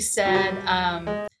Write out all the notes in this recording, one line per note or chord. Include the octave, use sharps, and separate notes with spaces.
F#3
G3
G#3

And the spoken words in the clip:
said, um,